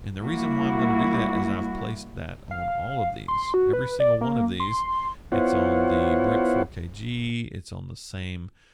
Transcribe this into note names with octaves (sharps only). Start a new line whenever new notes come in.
G3 A#3 E4 F#4
F5
C6
F#4
B4
D5
A#3
C6
B3 E4 F4 C5 C#5 F#5